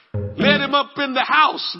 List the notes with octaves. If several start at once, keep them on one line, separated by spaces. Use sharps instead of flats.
G#2
E3 G#3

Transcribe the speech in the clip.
led him up in the house.